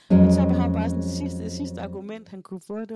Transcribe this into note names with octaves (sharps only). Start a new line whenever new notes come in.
F2 F#3 G#3 C#4